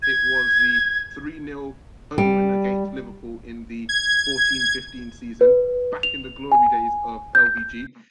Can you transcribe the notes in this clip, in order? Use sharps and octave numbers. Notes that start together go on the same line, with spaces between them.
G#6
G3
G#6
B4
F7
G#5
G6